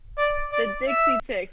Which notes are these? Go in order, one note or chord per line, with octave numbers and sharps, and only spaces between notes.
D5
D5
E5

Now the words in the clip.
The Dixie Chicks.